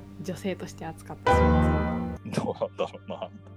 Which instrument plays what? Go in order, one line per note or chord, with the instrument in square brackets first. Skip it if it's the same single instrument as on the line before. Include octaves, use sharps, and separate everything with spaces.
[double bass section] D#2 D#3 F3 [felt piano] B4 G5